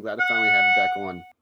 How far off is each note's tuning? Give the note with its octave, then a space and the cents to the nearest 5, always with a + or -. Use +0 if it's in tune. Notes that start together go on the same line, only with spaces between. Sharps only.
F#5 -15